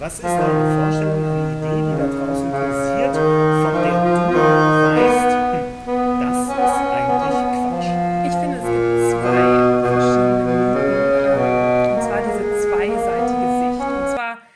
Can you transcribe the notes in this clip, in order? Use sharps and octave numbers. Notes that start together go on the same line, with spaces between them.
F3
D#3
D#3
D#3
C#3
C#3
D#3
F3
F3
F3
D#3
B3
B3
C#4
B3
C#4
B3
C#4
B3
F3
A#2
B2
B2
B2
C#3
B2
A#3
G#3
A#3
B3
C#4